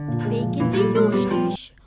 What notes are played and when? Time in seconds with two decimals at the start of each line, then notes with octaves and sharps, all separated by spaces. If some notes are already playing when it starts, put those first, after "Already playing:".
Already playing: D3
0.08 A#2
0.25 G#3
0.42 F3
0.60 A#2 E3
0.73 F#3
0.77 G3 A3
0.95 F#3 G#3
1.12 G3 B3
1.30 F3 G3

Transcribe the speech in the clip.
Begint yn ywstys,